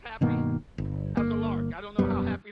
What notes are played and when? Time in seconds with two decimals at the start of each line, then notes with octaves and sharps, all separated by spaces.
0.21 G2 B2 D#3 A#3
0.78 G1
1.17 G1 A#3
1.98 E1 F#2 G3 B3